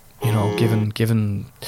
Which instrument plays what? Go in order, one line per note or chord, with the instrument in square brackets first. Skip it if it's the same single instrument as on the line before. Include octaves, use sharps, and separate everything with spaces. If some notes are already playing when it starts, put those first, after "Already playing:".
[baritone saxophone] G#2 [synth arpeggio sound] G#4
[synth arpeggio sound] F3
F4